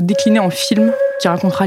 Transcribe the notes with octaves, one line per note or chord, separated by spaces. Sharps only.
C#5
C#5
C5
C#5
C#5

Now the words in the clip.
décliné en film qui racontera